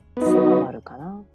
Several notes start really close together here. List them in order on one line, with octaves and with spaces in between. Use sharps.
B3 D#4 F#3